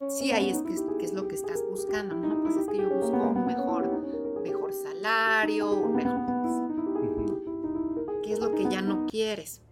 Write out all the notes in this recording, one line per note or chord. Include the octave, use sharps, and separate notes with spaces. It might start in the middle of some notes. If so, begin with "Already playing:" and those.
Already playing: C#4
C#4
B3
B3
D#4
E4
G4
G#4
G#4
G4
G4
G#4
A#4
G4
G4
G4
E4
D#4
D#4
E4
G4
G#4
G4
C#4
A#3
B3
A#3
B3
B3
C#4
E4
G4
D#4
C#4
A#4
A#4
G#4
G4
G4
D#4
G#4
G4
A#3
B3
B3
B3
B3
E4
D#4
E4
G4
G#4
E4
G4
E4
D#4
E4
A#4
G#4
A#4
G#4
D#4
B3
D#4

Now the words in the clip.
Sí, ahí es que es, es lo que estás buscando, ¿no? Pues es que yo busco un mejor, mejor salario, un mejor, sé. Ujú. ¿Qué es lo que ya no quieres?